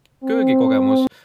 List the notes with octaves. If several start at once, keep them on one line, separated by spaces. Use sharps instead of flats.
C4